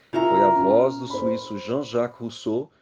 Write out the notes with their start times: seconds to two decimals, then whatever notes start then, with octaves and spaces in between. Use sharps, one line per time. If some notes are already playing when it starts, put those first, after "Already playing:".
0.13 C#3 E4 F4 A#4 E5 A#5
0.55 C#4
1.10 C5 B5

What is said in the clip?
Foi a voz do suíço Jean-Jacques Rousseau,